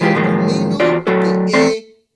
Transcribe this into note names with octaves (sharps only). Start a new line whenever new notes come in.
E3 G#3 F4 G4
A2 D#3 F3 F#3 G#3 A#3
E2 F4 F#4 C5 D5
F#3 A3 F#4 A4
E2 A3 C4 D5 C6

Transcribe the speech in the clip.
el camino que he